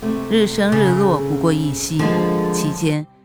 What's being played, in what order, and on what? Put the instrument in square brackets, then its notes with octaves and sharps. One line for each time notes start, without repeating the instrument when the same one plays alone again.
[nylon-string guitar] C3 A3
[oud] C#3
[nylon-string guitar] D3 G#3 A#3 [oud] F3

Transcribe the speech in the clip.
日升日落不过一夕。期间，